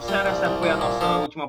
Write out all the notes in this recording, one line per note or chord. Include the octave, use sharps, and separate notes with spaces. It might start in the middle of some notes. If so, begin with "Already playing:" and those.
Already playing: A#2
G3
C2
C2
A#2
A#2
F3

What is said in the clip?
Ceará, essa foi a nossa última